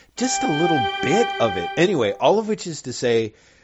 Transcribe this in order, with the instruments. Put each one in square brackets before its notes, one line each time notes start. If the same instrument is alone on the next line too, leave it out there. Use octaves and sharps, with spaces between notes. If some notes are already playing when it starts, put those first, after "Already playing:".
[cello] G4 [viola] G5